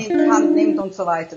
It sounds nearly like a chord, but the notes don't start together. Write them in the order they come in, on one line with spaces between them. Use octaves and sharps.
F4 D4 D#4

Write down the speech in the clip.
nimmt, die Hand nimmt und so weiter.